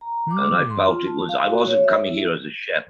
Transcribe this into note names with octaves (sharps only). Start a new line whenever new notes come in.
A#5
D6
C6
F4
A5
F5
F#4
C#5
E5
E4